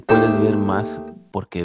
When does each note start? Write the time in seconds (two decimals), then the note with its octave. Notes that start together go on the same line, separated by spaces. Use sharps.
0.09 D#2 A3 G4 A4 C5 G5